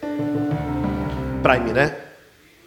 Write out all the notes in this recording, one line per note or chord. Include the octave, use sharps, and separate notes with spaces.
D4
D3
D3
D2
C3
G3
C2
C3
C2
A#2
F3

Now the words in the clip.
Prime, né?